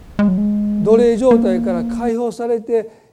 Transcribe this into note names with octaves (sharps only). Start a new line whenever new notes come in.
G#3
F#3
G#3
A#3